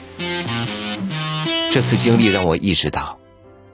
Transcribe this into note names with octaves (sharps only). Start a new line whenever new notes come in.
F3
A#2
G#2
D#3
E4
B1
F#4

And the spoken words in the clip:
这次经历让我意识到，